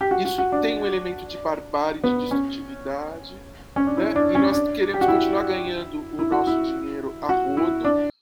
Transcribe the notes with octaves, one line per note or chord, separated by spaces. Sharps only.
G4
F#4
F#4
F#4
D4
B3
C#4
C#4
D4
E4
D4
C#4
D4
G4
F#4
E4
E4
F#4
E4
F#4
E4
D4